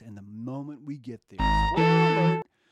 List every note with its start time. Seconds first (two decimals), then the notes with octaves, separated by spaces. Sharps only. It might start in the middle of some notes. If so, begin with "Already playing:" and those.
1.39 G#1 A#5
1.77 E3 A4